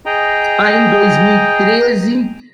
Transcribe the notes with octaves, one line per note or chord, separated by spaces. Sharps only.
G#4 D#5 G5 A#5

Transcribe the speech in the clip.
aí em 2013,